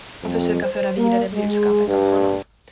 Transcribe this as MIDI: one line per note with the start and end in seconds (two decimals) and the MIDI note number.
0.23 0.62 41
0.63 0.96 72
0.97 1.21 58
1.33 1.87 56
1.87 2.38 43